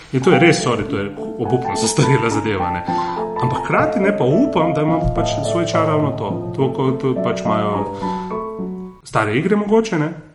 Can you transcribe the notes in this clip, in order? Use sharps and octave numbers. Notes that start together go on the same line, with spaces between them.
G#5
F#3 F5 G5
A3
D3
A3
A3 F#5 G#5
G5 A5
A3
G#5 A#5
A3 A5 B5
D3 G#5 A#5
F2 G5 A5
F3 G5 A5
C6
B5
A3 G#5 A#5
A5 B5
F2
G#5 A#5
A3 D#5 F5
D3 C#5 D#5
A3 D5 E5
F2 D#5 F5
F3 D#5 F5
A2 D#5 F5
A3 D5 E5
A2 C#5 D#5
A2
F3
A3
A3
F#3 D5 E5
F#3 D#5 F5
G2 G#5 A#5
F#3 A5 B5
A3 B5 C#6
F#3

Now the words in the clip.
In to je res, sorry, to je obupno zastarela zadeva. Ne. Ampak hkrati ne pa upam, da imam pač svoj čar ravno to, to kot pač imajo stare igre, mogoče, ne?